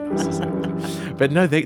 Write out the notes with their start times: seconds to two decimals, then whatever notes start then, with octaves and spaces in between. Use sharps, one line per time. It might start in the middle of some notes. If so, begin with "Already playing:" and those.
Already playing: D4
0.10 F#2 E3 G3
0.49 F#2 E3 G3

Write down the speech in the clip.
nice to say, is it? But no, they,